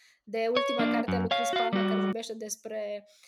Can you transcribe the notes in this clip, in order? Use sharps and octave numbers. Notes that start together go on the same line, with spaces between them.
C#5
A#3 D4
F#2
C#5 F5
F#4 F5
G3 F#4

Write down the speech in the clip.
de ultima carte a lui Chris Palmer care vorbește despre